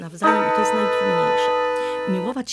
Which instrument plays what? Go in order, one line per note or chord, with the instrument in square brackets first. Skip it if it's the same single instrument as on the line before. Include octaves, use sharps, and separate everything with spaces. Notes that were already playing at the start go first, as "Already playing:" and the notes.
[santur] D#4 A4 [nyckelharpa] B4